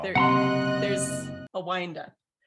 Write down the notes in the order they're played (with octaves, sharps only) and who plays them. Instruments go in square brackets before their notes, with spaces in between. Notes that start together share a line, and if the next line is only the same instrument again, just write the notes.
[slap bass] F#1 [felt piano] C3 [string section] D#5 F#6 [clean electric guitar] F#5 A#5 C6